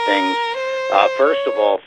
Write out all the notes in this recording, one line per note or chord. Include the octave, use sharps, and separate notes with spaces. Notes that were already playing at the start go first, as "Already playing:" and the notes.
Already playing: A#4
C5
C#5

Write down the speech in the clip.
things. Uh, first of all,